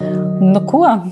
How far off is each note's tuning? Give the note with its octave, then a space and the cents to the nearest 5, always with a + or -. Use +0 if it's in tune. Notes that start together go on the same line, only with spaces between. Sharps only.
D#3 -45 F#3 +0 D#5 +0